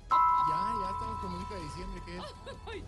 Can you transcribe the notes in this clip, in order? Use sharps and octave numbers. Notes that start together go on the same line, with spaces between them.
B5 C6 E6